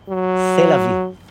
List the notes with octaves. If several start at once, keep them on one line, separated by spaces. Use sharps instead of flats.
F#3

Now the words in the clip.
סלע-וי,